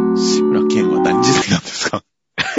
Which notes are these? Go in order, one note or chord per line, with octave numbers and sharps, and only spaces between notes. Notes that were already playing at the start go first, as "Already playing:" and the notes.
Already playing: F#3 A3 C4 F#4 A#5 D6
A3 D4 F#4
F#3 C4 D#4 F#4
G5 A#5
C6
A#5 D6